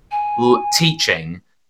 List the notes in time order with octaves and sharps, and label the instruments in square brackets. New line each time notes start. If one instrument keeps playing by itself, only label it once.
[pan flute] G#5